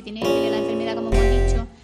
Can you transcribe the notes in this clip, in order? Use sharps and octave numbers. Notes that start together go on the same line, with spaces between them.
A#1 C#4
F1 C3 G4